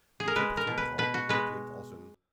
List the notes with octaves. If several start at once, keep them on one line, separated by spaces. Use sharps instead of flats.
G#4
A#4
G#3 B4
A#4
B2
B4
B2 B4
F#4
G#3 B4